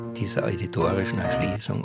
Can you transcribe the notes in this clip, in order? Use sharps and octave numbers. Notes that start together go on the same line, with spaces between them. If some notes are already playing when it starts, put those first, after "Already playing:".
Already playing: A#2
F3
A#2
C2 D#5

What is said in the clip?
dieser editorischen Erschließung